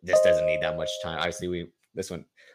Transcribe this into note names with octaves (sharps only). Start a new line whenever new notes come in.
C5 D#5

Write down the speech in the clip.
this doesn't need that much time. Obviously, we this one